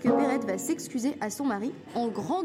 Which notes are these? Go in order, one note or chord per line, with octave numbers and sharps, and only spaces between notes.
A#3 B3 C#4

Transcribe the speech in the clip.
que Perrette va s'excuser à son mari en grand